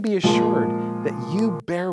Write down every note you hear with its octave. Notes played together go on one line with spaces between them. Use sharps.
A#2 F3 G#3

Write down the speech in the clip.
be assured that you bear